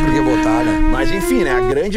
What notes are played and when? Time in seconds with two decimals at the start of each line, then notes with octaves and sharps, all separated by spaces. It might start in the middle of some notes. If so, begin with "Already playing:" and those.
Already playing: D#4
0.96 E4
1.21 F4
1.47 F#4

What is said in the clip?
por que botar, né? Mas enfim, né? A grande